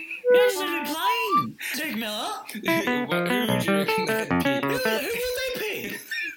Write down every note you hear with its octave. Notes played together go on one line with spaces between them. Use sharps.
B4
D4
B5
D6
E4
B3
F3
B3
B1
G3
A4
A3
F2
C#4
C#3
A3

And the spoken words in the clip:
you don't deserve to be playing. Duke Miller. Who would you reckon they'd pick? Who, who would they pick?